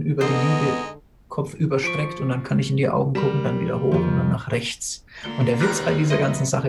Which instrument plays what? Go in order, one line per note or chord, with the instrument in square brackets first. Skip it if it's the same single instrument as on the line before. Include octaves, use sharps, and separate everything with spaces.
[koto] D3 C5 [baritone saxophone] G#3 [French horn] B3 [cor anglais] D#4
[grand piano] F3 [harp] C#6 B6 D7
[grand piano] G3 [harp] A#4 B6 E7
[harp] F2 F3
[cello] D3 A#3 [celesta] F4 G7
[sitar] D#2 B2 A#4 [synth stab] G3 [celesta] F#6 A#6
[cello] F#3 B3 [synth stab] D#5 [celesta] E5 C6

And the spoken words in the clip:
über die Liege Kopf überstreckt und dann kann ich in die Augen gucken, dann wieder hoch und dann nach rechts. Und der Witz bei dieser ganzen Sache